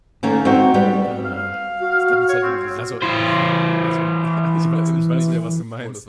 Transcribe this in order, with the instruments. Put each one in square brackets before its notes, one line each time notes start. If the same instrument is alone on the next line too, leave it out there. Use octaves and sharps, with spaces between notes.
[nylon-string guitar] D#3 A3 A#3 C#4
C4 D#4 F#4
G3 B3
[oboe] F5
[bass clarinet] F#4
[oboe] C#5
C4
[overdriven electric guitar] E3 C5